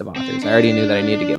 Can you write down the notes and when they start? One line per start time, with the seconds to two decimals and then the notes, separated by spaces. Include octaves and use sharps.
0.16 C4
0.43 D4